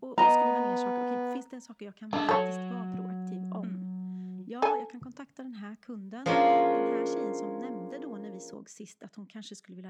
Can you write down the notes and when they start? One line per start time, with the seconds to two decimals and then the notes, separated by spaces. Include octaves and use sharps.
0.18 B3 D#5 A#5
2.13 G#3 D4 A4
2.29 F#3 A4 C#5
4.62 A4 G#5
6.26 F3 G#3 A#3 C#4 D4 F4